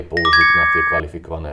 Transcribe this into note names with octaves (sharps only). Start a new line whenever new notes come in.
A#6
D6
G#6
C#7